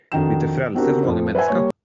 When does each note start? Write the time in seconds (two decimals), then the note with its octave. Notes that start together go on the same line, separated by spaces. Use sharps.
0.12 F2 D#3 D4 F#4 G5 E7
0.75 B3 C4 D4 F#4 G4 A#4
1.03 F2 F3 C5
1.35 B4 C5 E5 G#5
1.48 G3 A#3 C#5